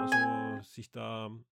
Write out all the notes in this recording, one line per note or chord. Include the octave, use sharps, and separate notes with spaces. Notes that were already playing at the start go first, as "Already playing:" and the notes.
Already playing: C4 G#4
G#5